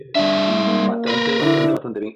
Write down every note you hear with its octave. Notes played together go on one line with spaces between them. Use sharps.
G3 D4 G#4 E5
A#3
A#4 B4
D3 D4 E4